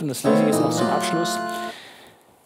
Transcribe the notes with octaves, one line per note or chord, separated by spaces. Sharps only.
B2 A3 B3 C4 C#5
A#2 E3 D#4
F#3 A3 F4 G4 F#6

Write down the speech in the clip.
Und das lese ich jetzt noch zum Abschluss.